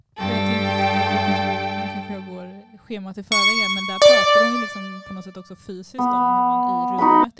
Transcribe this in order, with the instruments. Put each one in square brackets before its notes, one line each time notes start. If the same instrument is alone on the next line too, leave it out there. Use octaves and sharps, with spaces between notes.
[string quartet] G2 A4 G5
[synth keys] C#6
D5
[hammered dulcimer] B3
D#4 F#4 B4 B5